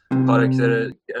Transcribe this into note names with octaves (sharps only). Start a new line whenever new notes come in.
C3